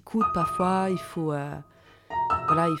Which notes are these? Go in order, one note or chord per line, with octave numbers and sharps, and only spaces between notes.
D#6
D#6
D6
A#5
E6
D#6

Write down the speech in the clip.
coups parfois, il faut voilà, il